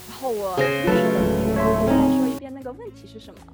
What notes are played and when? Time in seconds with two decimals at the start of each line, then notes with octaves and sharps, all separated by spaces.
0.57 C#3 G#4 C5 A#6
0.87 F#3 A3 F4 F#4 A4 B4 A5
1.18 D1 F#3 G#3
1.56 C#5 E5 C6
1.87 C4 C#4 D#4